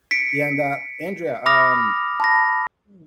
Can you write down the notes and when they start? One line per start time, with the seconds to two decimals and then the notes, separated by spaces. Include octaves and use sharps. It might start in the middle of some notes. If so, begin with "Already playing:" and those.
0.11 B6 C#7 D7
1.46 B5 D6 D#6 F6 A#6 F7
2.20 A5 B5 A#6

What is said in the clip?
And uh, Andrea, um,